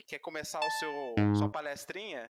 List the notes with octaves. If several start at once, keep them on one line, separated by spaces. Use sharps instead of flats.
A5
G#2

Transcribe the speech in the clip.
Quer começar o seu sua palestrinha?